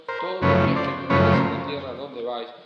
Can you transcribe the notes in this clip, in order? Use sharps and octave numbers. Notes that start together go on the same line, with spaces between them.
A#4 C5
F#2 C#3 F3 A3 C#4 B4 C#5
C5 D5
F#2 C#3 F3 A3 C#4 B4 C#5
A#4 C5